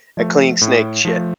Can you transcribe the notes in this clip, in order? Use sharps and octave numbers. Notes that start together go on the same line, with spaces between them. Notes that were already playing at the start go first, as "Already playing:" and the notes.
F3 A3
A2
F3 A3